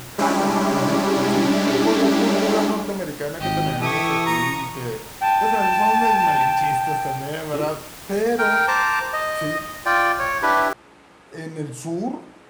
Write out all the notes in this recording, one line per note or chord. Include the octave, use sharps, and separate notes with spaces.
G3 G#3 C#4 D4 E4 G4
G#1 G4 D#5
E3 E4 G4 A4 C#6 D#6
A#5
G5 A5
A#4 G5
C5 A5 A#5 D6
D#5
F4 D5 G5
C#5
D4 E4 G4 B4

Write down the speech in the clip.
Halloween. sí, sí, Por la cultura norteamericana que tenemos aquí, que pues a veces somos malinchistas también, ¿verdad? Pero, sí, en el sur,